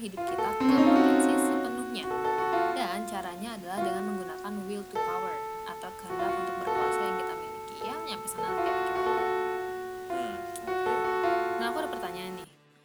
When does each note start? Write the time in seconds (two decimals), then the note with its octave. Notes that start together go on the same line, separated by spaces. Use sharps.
0.17 F4
0.27 F#4
0.38 A4
0.60 C4
0.69 C#4
0.78 D#4
0.86 F4
0.96 F#4
2.03 F#4
2.10 A4
2.24 A4
2.38 F#4
2.53 F4
3.77 F4
3.81 F#4
4.95 A4
6.10 F#4
6.19 F4
6.29 F#4
6.67 A4
6.75 F#4
6.82 A4
7.81 A4
8.38 A4
8.48 F#4
8.58 F4
8.66 F#4
8.95 F#4
9.06 A4
9.17 F#4
10.10 F4
10.67 F#4
10.86 A4
11.04 F#4
11.23 F4